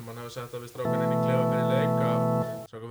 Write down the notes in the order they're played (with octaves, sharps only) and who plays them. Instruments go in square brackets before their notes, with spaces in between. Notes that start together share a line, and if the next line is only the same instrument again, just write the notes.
[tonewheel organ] B2 E3 A3